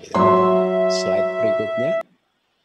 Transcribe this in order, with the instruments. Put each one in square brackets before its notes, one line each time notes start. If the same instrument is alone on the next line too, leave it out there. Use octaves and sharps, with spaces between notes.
[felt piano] F#3 C6 [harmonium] E5